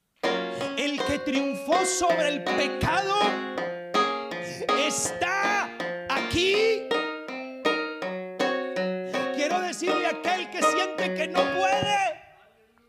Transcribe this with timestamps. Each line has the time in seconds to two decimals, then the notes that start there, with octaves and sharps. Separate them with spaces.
0.23 F#3 A#3 C#4 F4
0.61 C#4
0.98 F#4 C5
1.35 C#4
1.72 F#4 C5
2.10 F3
2.46 G#3 C4 F#4
2.83 F3
3.21 G#3 C4 F#4
3.58 F3
3.94 A#3 C#4 G#4
4.31 F3
4.69 A#3 C#4 G#4
5.05 F3
5.43 A#3 F4
5.80 F3
6.17 A#3 F4
6.54 C4
6.91 D#4 A#4
7.28 C4
7.65 D#4 A#4
8.02 F#3
8.39 C4 F#4 C#5
8.76 F#3
9.13 C4 F#4 C#5
9.50 G#3
9.87 D#4 A#4 D#5
10.25 G#3
10.62 D#4 A#4 D#5
10.98 F#3
11.35 C#4 F4 G#4 C#5
11.72 F#3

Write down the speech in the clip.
el que triunfó sobre el pecado, está aquí. Quiero decirle a aquel que siente que no puede,